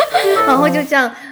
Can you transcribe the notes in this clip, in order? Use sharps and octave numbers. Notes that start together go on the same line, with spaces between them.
D3
G4
A2 A4
F3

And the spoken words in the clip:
然后就这样。